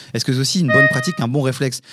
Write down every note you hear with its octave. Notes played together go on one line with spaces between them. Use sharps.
D#5